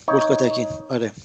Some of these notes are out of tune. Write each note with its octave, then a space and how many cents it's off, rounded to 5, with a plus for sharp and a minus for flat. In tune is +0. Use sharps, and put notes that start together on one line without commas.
D#4 +15 C#5 +0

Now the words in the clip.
بلکاتکین. آره.